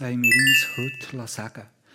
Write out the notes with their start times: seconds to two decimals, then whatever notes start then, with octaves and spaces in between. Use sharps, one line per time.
0.24 E7
0.31 B6
0.39 A6
0.47 F7
0.54 E7